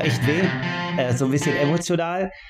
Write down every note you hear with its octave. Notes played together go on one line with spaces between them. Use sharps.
G2
A2
C3
F3
F3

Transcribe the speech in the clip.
echt weh, äh, so ein bisschen emotional,